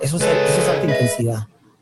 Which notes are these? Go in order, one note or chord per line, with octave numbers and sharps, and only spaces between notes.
C#2 G#3 A4 B4 C#5
B4 D#5 E5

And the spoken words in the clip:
Eso es, eso es alta intensidad.